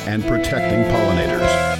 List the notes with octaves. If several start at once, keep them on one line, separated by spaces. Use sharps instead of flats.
E4 E5
F3 F5
E4 G4
C5 C#5 E5 F5